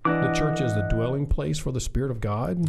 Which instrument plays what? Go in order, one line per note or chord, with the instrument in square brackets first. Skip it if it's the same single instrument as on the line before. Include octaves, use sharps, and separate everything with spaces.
[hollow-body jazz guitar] E3 D4 [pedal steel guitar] D#5 F#5 D6